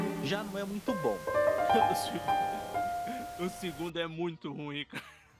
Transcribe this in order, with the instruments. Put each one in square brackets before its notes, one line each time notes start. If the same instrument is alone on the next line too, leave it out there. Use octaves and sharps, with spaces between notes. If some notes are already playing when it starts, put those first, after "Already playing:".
Already playing: [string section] F3 G#3 D4 G4
[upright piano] C5
C5
D5
D#5
F5
G5
G#5
G5
F5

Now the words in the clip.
Já não é muito bom. o, segundo, o segundo é muito ruim, cara.